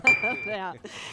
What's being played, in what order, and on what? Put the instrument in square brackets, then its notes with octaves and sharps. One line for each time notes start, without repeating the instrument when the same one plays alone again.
[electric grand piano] D7